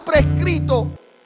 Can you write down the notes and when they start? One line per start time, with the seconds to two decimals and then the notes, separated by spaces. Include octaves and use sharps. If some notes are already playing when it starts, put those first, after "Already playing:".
0.15 F2 D3